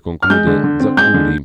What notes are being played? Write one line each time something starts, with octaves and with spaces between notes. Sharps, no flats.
F6
G#3 G6
D3
D3
C4
G#3 G6
D3